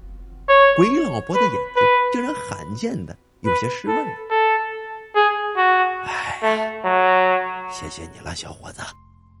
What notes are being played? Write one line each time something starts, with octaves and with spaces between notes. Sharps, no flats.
C#5
B4
B4
B4
A4
A4
G#4
F#4
A3
F#3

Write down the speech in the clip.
：“鬼老伯的眼睛竟然罕见的有些湿润了。”哎呀谢谢你了，小伙子。